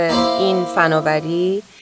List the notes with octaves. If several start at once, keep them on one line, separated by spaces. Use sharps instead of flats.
A#3 E4 G4 C5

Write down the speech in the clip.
این فناوری